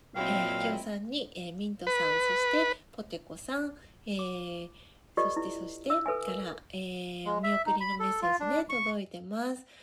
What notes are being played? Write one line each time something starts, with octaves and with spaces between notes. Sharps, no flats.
A#2 F#3 C4 E4 D#5 F5 G5
B4
D6
F4 G4 A4 B4 D5 D#5
E4
E5 E6
A4 B4 E5 G#5
A#4
G#3
E5
D#4
B5
A4
F4
D4
C#6